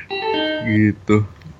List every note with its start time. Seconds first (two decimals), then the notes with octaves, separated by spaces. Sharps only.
0.11 G4
0.22 A4
0.34 D#4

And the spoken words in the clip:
Gitu.